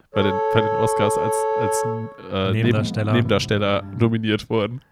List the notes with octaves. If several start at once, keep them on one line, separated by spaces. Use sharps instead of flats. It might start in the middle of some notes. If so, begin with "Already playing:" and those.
A4 C#5
C#3 F3 G#3 A#3
A#2 F3 B3
C3 E3
G#2
G2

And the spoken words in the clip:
bei den, bei den Oscars als, als äh, Nebendarsteller. Nebendarsteller. Nominiert wurden.